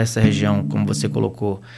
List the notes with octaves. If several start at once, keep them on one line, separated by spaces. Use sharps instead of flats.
D3 G#3 A3 C#4